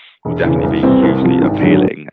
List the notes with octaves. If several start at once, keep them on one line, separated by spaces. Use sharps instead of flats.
E1
E2 C#3 E3
C2
C3 E3 G3 C4
C2
C3 F3
G#1
F#2 D3 F#3